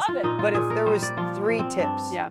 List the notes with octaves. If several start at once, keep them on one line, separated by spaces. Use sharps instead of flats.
F4
A#2 D#4
F4
A#2 G#4
A#4
G3 C5
D5
F3 F4
F3
C4
G2 D4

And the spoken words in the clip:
love it. But if there was three tips Yeah.